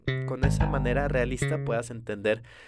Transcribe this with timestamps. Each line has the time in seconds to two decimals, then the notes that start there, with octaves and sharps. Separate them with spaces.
0.08 C3
0.43 G#1
0.60 G1
1.42 C#3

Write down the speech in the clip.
con esa manera realista puedas entender